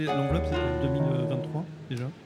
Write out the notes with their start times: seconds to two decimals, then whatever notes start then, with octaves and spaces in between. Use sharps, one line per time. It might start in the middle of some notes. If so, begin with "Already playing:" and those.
0.07 G#4 C#5 D5 F#5
0.30 D#2
0.52 A2 F4 F#4
1.00 D#3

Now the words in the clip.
L'enveloppe, c'est pour 2023 déjà?